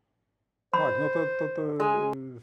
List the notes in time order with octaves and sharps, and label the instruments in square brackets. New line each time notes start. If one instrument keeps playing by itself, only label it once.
[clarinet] C5 [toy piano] B5
[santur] G#3 [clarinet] G#5